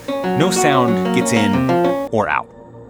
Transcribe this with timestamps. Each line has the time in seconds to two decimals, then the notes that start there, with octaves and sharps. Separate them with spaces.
0.08 C#4
0.24 F#3
0.40 A#3
0.56 F#4
0.73 C#4
0.88 F#3
1.05 A#3
1.21 C#4
1.36 A#3
1.53 C3
1.69 F3
1.84 C#4